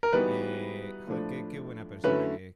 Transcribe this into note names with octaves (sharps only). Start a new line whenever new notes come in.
A#4
E3 G3 B3 D#4 F#4 B4
A2 F3 A3 D4
D3 F#3 A3 C#4 E4 B4